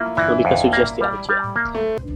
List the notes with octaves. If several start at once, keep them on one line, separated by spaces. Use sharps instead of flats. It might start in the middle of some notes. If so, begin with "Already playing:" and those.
Already playing: A#3 E4 F4
E3 E4
F2
A#3
G3
G3
A#3
A3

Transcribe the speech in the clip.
lebih ke sugesti aja